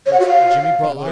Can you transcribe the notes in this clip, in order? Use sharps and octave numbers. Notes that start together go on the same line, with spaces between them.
C#5
F#5
F#4
F5